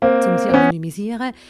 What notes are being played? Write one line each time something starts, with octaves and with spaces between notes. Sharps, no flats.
A#3 C4
C4
B3 C#4